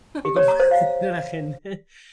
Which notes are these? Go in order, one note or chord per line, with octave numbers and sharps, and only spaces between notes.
G4
C#5
A#5
C5
F5